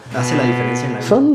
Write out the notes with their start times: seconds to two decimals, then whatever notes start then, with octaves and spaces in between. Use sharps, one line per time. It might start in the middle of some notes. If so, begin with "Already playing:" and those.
0.15 B2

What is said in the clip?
hace la diferencia en la vida. Son